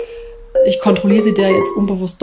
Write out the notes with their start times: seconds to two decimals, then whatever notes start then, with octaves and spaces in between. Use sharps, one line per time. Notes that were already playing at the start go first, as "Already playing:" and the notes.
Already playing: A#4
0.55 C5
0.87 A#4
1.10 A#4
1.18 G#4
1.39 F4
1.50 G4
1.61 F4